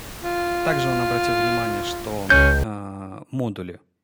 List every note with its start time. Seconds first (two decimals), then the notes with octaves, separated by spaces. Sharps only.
0.24 F4
2.30 C#2 C#4 G6